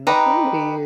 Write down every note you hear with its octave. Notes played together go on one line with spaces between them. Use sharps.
D#4 G4 B4 A#5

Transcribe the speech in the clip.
на поле, и